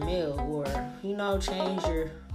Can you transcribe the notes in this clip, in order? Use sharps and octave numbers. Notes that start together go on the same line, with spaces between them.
G#3
B3
A#3
B3
C#3 C#4
D#4
C#3 C#4
E4
D#3 D#4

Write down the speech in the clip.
mail, or you know, change your